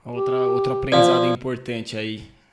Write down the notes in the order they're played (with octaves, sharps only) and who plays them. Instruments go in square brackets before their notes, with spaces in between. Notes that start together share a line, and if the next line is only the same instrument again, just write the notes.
[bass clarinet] G4
[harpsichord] F3 [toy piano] D5 F5